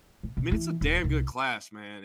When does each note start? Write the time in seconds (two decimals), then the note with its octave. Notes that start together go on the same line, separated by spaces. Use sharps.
0.23 A#2
0.37 B2
0.51 E3
0.81 D#1
1.04 C2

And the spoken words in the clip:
I mean, it's a damn good class, man.